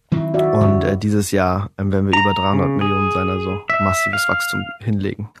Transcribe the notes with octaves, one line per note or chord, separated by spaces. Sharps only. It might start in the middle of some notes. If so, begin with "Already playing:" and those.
D#3 F#3 C4 E4
F#4 D5 E5
F2 D3 C#4
A#5
C#3
G#4
E5
F5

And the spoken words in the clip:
Und äh, dieses Jahr äh, werden wir über 300 Millionen sein, also massives Wachstum hinlegen.